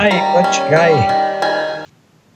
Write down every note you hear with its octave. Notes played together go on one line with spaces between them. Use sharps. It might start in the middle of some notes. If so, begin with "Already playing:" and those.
Already playing: D#3
G3 A#5
C#4
G3
D#3
D#3 G#5